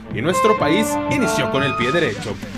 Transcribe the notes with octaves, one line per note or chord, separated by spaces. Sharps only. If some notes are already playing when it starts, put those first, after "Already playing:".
C5
D4
A3 F6
D#6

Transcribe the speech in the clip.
y nuestro país inició con el pie derecho.